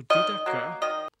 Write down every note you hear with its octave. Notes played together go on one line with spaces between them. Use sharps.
D#3 D#5
F#3 A#3
D#3 D#5